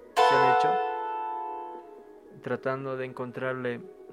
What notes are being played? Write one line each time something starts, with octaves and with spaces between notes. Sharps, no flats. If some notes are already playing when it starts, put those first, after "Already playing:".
F4 A4 B4 F#5